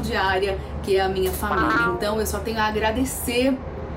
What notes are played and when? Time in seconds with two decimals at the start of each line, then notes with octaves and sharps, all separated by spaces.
1.50 D3
1.57 A3
1.63 A#2
1.70 A3
1.76 A#3